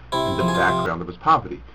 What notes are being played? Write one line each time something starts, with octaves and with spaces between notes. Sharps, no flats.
C3 E4
F3
G#4
F4
C3